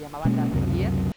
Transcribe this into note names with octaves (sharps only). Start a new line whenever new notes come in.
B2 G#3 A#3 C#4
C#2 F#2 C3 F#3